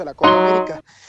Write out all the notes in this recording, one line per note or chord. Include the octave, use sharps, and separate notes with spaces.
F#3 D#4 F#5 C6 G7